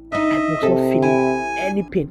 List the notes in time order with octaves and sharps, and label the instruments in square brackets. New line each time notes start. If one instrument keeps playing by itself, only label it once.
[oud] D4 D#4 [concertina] D#5 E5
[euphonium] C3 [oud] A4
[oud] E4 [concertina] G#5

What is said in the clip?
I was not feeling any pain.